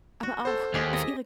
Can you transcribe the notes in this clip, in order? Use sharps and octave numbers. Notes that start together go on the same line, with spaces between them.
F#4
A4 C5
D#2 G4 G#4
D#5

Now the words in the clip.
aber auch auf ihre